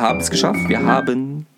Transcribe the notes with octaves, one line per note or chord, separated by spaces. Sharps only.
E2 D7
C#3 E3 G3
F2 C#7
C#7
C#3 F3 G#3
G6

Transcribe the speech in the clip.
haben es geschafft. Wir haben